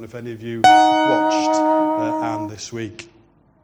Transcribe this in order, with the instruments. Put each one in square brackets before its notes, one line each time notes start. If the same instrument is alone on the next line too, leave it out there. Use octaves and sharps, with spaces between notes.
[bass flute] D#4 [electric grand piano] F#5